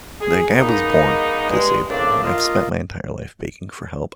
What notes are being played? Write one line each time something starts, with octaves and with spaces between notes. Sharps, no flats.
G#4
D#3 G#3 A#3 B3 D#4
G2 G#3
A2 C#3 A#3 C4 D4
A#3 F4 D#5